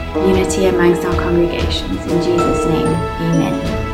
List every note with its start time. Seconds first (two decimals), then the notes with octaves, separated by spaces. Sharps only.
0.15 D#3
2.10 D#3